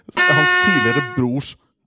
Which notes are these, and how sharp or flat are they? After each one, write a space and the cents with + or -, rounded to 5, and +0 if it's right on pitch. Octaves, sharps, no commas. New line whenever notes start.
F#4 -40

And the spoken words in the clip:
Hans tidligere brors